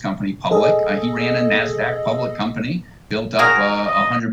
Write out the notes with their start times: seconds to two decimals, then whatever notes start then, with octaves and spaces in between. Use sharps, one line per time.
0.51 G#4 A4 D#5
3.39 F#4 G#4 A#4 A#5
3.86 D#5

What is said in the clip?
company public. Uh, he ran a Nasdaq public company built up a hundred